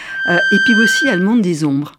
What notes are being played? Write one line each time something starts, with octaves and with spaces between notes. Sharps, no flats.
G6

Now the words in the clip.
Euh, et puis aussi à le monde des ombres.